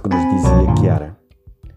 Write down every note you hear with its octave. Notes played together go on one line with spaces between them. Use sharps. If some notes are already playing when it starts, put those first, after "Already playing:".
C4 G#5 B5
C2 B2 F3 C#5 A5
G2 A#2 D#3